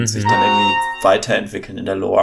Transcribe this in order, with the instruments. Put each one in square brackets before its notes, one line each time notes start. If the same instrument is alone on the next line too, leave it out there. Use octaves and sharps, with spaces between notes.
[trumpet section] C4 F#4 A#5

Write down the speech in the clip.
und sich dann irgendwie weiterentwickeln in der Lore.